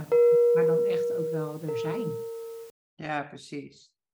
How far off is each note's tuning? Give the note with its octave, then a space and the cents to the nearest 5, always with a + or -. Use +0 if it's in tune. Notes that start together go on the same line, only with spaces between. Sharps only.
A#4 +40
A#4 -30